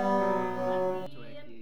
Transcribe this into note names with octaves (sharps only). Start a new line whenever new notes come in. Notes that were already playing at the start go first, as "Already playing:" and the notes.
Already playing: G3 B3
F#3
F#3